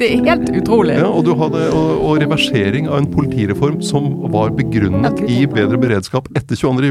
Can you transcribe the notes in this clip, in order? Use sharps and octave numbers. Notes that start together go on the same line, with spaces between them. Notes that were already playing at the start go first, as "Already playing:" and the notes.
C2 B3 B4
C2
C2
F3
B2 A#3 A#4
F#3
B2
F#3
C3 A3 A4
C3 C#4 C#5
G3
D#3 D#4 D#5
G#3 D4 D5
C4
G#3
C4
F2
F2
C3
C3
F3
G#3
C#3
F3
E3
D2
E3
D2
D#3 C#4 C#5
F#3
F#3
D#3
A#2 C4 C5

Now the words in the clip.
Det er helt utrolig. Ja, og, du hadde, og, og reversering av en politireform som var Ja, begrunnet Gud, i det. bedre beredskap etter 22.